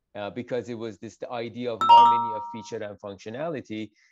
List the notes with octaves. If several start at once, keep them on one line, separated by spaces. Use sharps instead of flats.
E6
A#5
D6
E6